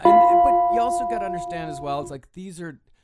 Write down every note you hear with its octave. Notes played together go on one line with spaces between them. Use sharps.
F4 F5 B5